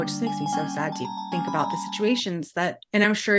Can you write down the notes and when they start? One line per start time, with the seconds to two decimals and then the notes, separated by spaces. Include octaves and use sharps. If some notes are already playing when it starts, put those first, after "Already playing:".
Already playing: D3 G3 A#3 D4 G5
0.27 G#5
0.46 G#5
0.53 G3 A#3 C#4 G5
0.92 A5
1.05 A#5
1.17 A5
1.32 G3 A#3 C#4 G#5
1.48 B5
1.59 A#5
1.71 A5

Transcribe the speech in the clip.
It just makes me so sad to think about the situations that, and I'm sure